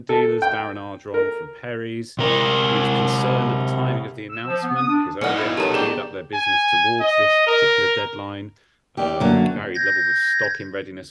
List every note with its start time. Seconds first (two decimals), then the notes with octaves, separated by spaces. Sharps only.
0.09 A4
0.42 G5
1.14 A#4
2.19 C3 A#4
4.30 E6
4.46 F3
4.63 B3
4.76 D#6
4.88 D4
5.21 B2 D#4 G#4 D5 F#5 F6 C#7
5.38 E4 F4
5.57 C#4 G4 A4 A#4 A#5
5.74 D4 G4 G#4 D5 G7
6.34 G#5
7.00 D#5
7.47 A#4
8.97 G4 D5
9.20 F#2 D3 F#3 A3 A#3
9.75 G6 G#6 A#6